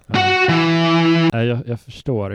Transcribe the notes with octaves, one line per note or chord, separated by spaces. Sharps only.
F#4 F#5
E3